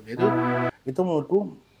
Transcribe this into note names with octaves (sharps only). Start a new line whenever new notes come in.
B2 B3 E4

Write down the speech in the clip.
Itu itu menurutku